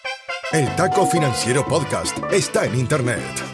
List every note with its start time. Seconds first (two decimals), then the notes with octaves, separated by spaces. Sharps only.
0.51 B3
0.91 A#4
1.16 C5
1.57 B5
1.92 B5
2.23 D5